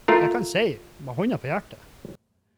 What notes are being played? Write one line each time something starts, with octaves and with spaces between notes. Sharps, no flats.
A3 F4 A#4